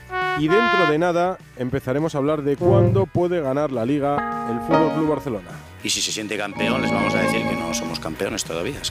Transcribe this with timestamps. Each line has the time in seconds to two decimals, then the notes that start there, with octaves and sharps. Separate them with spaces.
0.12 F#4
0.50 F4
2.61 F1 A2 F3
4.17 A#3 G#4
4.71 C#4 A#4 D#5
6.56 A1 A#3 C#5 D5 G#5 C#6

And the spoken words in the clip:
Y dentro de nada empezaremos a hablar de cuándo puede ganar la liga el Fútbol Club Barcelona. Y si se siente campeón, les vamos a decir que no somos campeones todavía, es